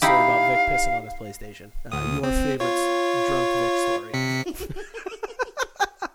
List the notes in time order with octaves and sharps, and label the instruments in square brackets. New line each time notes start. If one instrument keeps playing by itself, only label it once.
[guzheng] D#4 E4 G4 [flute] F5
[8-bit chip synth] D2 D#6
C4
F4 C#5
C3 B6 C#7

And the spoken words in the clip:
story about Vic pissing on his PlayStation. Uh, your favorite drunk Vic story.